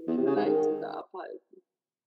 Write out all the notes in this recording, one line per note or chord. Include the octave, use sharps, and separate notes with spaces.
E2
C3
C#3
G#2
D#3